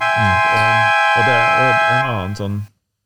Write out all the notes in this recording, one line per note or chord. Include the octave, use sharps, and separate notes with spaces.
E5 G5 G#5 C6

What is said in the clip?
Mm, sant? Og, og, det, og en annen sånn